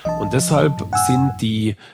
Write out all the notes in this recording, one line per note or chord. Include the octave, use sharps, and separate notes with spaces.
B1 E3 D4 D#5 A5
F3
G#1 F#2 A2
F#5 G#5 E6